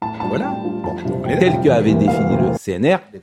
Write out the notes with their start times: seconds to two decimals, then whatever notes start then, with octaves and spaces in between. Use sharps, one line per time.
0.02 A2 A5
0.20 G3 D4 F4 A5
0.43 A2 G5
0.63 G3 D4 F4
0.84 F2 A5
1.05 C3 G3 D4 F4
1.25 F2 G5
1.46 C3 G3 D4 F4 G5
1.66 E1
1.87 D2 C3 E3 A#3
2.08 E1 F5
2.29 D2 C3 E3 A#3